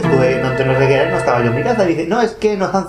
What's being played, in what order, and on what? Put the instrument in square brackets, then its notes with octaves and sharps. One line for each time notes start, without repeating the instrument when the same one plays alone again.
[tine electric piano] C#2 C3 [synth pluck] E3 A#3 E4 [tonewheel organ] A#4 A5 [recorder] E5